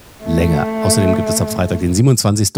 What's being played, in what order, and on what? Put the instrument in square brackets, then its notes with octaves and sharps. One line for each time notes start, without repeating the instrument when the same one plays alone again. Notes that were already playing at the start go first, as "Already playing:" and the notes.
[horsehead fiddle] A3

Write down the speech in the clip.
Länge. Außerdem gibt es ab Freitag, den 27.